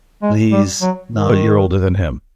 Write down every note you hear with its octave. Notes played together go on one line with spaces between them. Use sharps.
G#3
G3
F#3
D#3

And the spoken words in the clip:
He's not, but you're older than him.